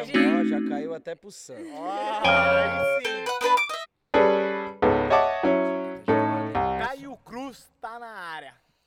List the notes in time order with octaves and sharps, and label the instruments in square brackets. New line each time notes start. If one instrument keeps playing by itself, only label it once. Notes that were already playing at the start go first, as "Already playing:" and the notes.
[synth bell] A3 C4 C#4 D#4 F#4
[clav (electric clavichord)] F2 G5 G#5 [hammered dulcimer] C#3 C#4 [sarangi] C#5 [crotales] F6 D7
[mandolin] C4 A4 C5
B4 F#5
B3 D4 B4 A5
D6
D#5 E5
[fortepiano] G3 C#4 G#4 A4 B4 D5
C#2 G#2 B3 A4
C#5 D#5 E5 F#5 A5 D6
F#3 C#4 E4
A2 C#4 D#4 A4
C2